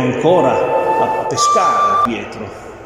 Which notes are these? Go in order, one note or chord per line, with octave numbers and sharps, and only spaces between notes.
A5
D6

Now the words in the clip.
ancora a pescare Pietro